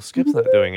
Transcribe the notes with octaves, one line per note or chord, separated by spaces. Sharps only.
C4
D4
A#4
C5